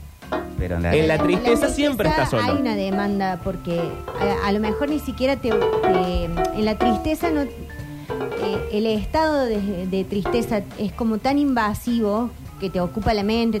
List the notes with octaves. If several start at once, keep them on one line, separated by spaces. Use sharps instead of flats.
D#4 F4
D4 E4
C#4 D#4
D4 E4
D#4 F4
D#4 F4
D4 E4
E4 F#4
F4 G4
C5
B4
G#4 A#4
A4 B4
G#4 A#4
A4 B4
A4 B4
E4 F#4
F#4 G#4
E4 F#4
E4 F#4
G#4 A#4
A4 B4
G#4 A#4
G#4 A#4
G4 A4
G#4 A#4
F4 G4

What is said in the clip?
pero en la- En la tristeza siempre está solo. Hay una demanda porque a, a lo mejor ni siquiera te, te- en la tristeza no eh, el estado de, de tristeza es como tan invasivo que te ocupa la mente,